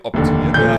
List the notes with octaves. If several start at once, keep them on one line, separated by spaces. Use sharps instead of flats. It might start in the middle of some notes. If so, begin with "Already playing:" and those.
F1 D#2 D3
A#2 F3 A3 G6